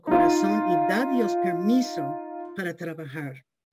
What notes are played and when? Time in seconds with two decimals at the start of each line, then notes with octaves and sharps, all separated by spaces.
0.07 D#4 F4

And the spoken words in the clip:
corazón y da Dios permiso para trabajar.